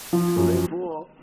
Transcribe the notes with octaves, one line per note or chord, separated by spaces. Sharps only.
F3
F#2